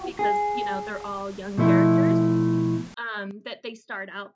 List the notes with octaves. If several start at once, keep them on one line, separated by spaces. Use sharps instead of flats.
G#4
B2 F3 A3 E4